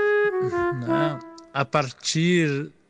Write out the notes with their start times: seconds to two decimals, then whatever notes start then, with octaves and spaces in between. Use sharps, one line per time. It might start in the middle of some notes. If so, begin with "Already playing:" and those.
Already playing: G#4
0.31 F#4
0.50 F4
0.86 E4